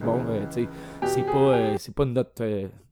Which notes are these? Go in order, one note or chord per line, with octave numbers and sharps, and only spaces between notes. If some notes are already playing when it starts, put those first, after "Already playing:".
C#2 C#3 E3
E2 B2 G4
G#4
G4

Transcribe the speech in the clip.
Bon, euh, tu sais, c'est pas, euh, c'est pas notre